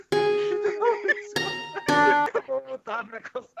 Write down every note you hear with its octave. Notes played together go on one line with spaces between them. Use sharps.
G#4
A#5
D4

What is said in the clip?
Desculpa. Eu vou mutar pra